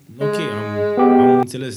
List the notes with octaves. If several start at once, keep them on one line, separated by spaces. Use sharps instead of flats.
G#3
B3 G4